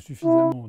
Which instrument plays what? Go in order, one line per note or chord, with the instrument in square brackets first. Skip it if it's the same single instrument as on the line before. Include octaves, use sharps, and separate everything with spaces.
[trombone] E4